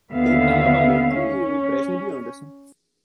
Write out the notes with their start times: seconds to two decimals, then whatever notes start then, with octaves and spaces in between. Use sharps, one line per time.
0.11 D#2 D3 B3 E5 F5
1.15 C#4